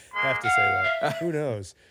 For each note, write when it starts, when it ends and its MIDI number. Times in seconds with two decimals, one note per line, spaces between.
0.14 0.39 56
0.14 0.39 58
0.14 0.39 84
0.44 0.94 77
0.44 0.82 78
0.84 1.26 76